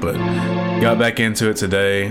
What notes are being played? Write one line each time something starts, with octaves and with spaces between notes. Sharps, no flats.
A2 F3 F4 C#5 A5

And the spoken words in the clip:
But got back into it today.